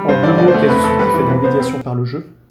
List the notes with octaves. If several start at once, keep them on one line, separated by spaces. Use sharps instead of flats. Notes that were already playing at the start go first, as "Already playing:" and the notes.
Already playing: G3
G2 C5
D3 D5
B2 D5
C5
A3
F2 B4
F2 A4
G3 B4
E3
C3 B4
B3 C5
C4